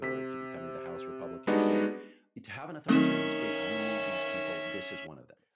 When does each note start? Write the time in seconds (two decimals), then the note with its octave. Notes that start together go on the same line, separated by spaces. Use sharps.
0.02 C3 B6
1.47 G3 G#3 B3 D4 D#4 F#4
2.88 D#3 F#3 A3 C4 C#4 E5